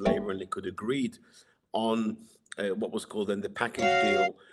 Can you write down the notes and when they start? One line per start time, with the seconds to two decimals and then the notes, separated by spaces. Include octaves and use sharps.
0.06 E3 G3 A3 C#4
3.79 F#4 C#5 F5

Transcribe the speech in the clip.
Labour and Likud agreed on uh, what was called then the package deal,